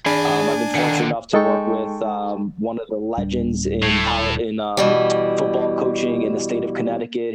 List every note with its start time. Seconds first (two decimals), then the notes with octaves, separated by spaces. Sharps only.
0.06 D4 G#4 G#5 B5
0.75 D3 D#3
1.33 G#3 D#4 A4 G5 A5 C#6
3.18 D1 G3 D4
3.83 A2
4.77 B2 E3 G3